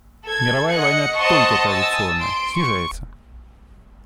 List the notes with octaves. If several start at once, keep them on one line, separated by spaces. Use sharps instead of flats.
A4 G#6
D#5 F#5 F#6 C#7
C5 D#5 F#5 A5 C6 C#6
G#5 A5 D#6 E6 A6
C6 D7
C#6